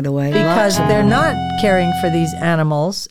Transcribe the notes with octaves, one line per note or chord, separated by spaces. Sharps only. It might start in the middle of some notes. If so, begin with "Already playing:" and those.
E4
F2 C3 G#3
F#5